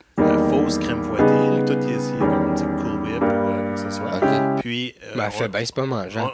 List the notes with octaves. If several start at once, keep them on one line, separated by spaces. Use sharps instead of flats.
E2 D#3 G3 A#3 D#4
C#3 G3 B3 D#4 G#4
E2 D#3 G3 C#4
G2 G3 A#3
C#3 G#3 C#4 E4 G4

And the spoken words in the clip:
euh, fausse crème fouettée, là, tout ce qui est, comme Cool Whip ou euh, quoi que ce soit. Ok. Puis, euh, Ben, on, pas mangeant.